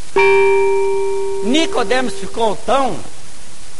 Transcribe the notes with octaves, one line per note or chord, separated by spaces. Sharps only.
G4 A#5 D7